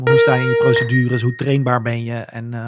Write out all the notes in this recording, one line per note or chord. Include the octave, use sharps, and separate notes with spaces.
A#4
A#6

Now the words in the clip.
hoe sta je in je procedures, hoe trainbaar ben je. En